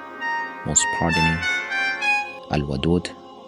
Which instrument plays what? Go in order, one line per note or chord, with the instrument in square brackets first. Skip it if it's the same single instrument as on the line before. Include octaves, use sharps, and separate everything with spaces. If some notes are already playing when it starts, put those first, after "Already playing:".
Already playing: [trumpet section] A#3 D#4 G4
A#5
A#5
A3 D4 F4 A5
F#5
G5
G#5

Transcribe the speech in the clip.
most pardoning, Al Wadud,